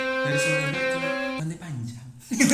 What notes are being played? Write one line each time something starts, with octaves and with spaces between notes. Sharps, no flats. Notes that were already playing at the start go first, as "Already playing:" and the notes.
Already playing: C4 C5
C#4
C#5
C4 C5
C#5